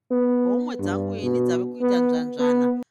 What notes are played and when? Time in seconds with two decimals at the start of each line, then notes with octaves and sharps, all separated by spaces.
0.11 B3
0.80 G2
1.23 B2
1.81 B3
2.39 B3